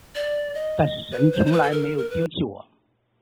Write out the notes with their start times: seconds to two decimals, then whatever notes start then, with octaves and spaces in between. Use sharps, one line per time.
0.15 D5
0.54 D#5
1.12 B4
1.32 C5
1.46 C5
1.52 B4
1.62 A4
1.71 A#4
1.98 A#4
2.10 B4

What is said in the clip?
但是神从来没有丢弃我，